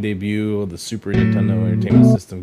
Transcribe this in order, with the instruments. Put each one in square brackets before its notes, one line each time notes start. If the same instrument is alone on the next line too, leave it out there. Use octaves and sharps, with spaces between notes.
[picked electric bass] A2 F#3
[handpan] B2 A3